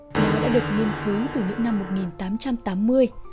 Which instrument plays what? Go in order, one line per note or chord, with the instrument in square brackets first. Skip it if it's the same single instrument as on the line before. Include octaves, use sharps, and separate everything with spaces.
[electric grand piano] E2 D3 D#3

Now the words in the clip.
Nó đã được nghiên cứu từ những năm 1880